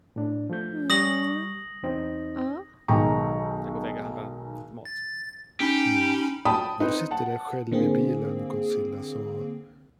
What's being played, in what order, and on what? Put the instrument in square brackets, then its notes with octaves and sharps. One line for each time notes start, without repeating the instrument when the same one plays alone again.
[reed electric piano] A2 D4
F3 A3 G6
[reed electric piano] G3 C#6 [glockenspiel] D#6 A#6 F#7
[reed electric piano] E2 C4 D#4
[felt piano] B1 D#3 G#3 G5 A#5 C#6
[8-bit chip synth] A6
[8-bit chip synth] C#4 D#4 B5 [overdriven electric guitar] G4
[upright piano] G5 A5 B5 D#6
C4 D#4 B4 C5
F#5 A5
[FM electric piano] D3 A#3 C4 G#4